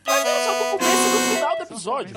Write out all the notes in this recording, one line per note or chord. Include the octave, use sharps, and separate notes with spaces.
C#4 E5 D#6
B3
F2 B2 F#4 C5
E5